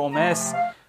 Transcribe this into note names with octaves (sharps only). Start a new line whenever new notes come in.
C3 F3 A3 A#5
G#5
G5
F5